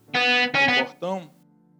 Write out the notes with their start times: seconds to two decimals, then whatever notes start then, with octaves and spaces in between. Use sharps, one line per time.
0.15 B3
0.55 C#4
0.68 B3